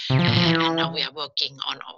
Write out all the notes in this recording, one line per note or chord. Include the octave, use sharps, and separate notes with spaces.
C3
F3
A#2
F3
E3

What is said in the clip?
uh, and now we are working on